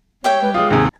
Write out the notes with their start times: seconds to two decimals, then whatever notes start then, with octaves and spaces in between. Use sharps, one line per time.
0.24 G4 C#5 E5 G5
0.42 B4
0.54 G#3 F4 D#6
0.70 D#2 G#2 C3 G#4